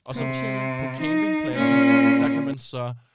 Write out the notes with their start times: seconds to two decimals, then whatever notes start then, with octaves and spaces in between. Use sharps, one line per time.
0.15 C3
1.00 D#4
1.54 A#2 C#4